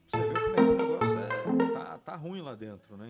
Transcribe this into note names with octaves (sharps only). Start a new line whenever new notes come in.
A#2 A4
A4
F3 A3 C4 A#4
A#4
A#2 A4
C5
F3 A3 C4
A#4